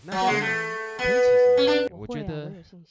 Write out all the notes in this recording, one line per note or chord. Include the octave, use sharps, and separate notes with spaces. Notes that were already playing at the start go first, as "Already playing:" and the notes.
F#3
G#3
A3
B3
C#4
D4